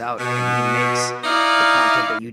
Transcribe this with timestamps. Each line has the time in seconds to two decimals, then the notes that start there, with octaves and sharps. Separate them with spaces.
0.18 B2
1.24 D#4 E4 D5 D#5 F5